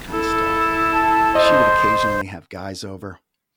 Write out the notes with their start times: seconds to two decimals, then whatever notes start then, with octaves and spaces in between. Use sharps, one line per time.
0.11 E4 A4
0.94 A5
1.35 C5 D#5